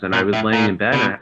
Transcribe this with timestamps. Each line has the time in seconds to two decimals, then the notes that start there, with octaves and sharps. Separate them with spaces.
0.13 A#2
0.33 A2
0.53 A#2
0.92 B2